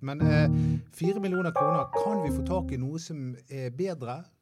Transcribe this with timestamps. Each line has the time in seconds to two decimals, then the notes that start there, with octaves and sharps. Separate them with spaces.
0.20 E2 A#2 D#3 A#3
1.04 G4
1.34 F6
1.56 C5 C#5 G5 G#5 C#6 D6
1.93 A#4 C#5 G#5 A#5
2.27 D#2 C4